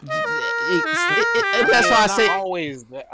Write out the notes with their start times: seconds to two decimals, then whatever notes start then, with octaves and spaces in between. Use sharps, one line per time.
0.10 D#5
0.25 A#4
0.41 A#4
0.85 D#4
0.97 F4
1.09 G4
1.21 A#4
1.43 G4
1.64 G5
1.84 D#5
2.17 G4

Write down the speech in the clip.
it's, it, it, I mean, that's why I say always that.